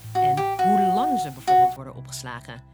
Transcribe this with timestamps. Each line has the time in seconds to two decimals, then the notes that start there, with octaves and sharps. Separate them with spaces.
0.15 F#4
0.37 G4
0.59 F#4
1.47 F#4